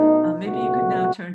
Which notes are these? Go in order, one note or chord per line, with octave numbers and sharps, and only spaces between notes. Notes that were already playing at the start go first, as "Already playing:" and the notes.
Already playing: B2 A3 D#4
C#2 B2 A3 F#4